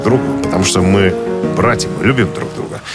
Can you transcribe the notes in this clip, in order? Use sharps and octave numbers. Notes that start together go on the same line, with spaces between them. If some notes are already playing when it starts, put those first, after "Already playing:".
Already playing: C#2 C#4
C#3
C#2
G#3
F3
A#3
A#3
A#3
F#3
D#3
F#3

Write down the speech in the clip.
к другу, потому что мы братья, мы любим друг друга.